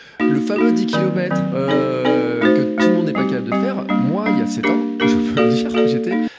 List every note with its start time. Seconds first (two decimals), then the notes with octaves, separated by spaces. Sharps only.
0.20 A#3 D#4 F#4
0.56 A#3 D#4 F#4
0.93 D#3 F#3 C4
1.30 D#3 F#3 C4
1.68 C4 D#4 A4 D5
2.05 C4 D#4 A4 D5
2.41 A3 D#4 F#4 C5
2.78 A3 D#4 F#4 C5
3.15 G3 C4 G4
3.52 G3 C4 G4
3.89 G3 A#3 D4
4.26 G3 A#3 D4
4.63 A#3 D4 G4 A#4
5.00 A#3 D4 G4 A#4
5.37 A#3 F#4 A4 D5
5.74 A#3 F#4 A4 D5
6.11 A#3 D#4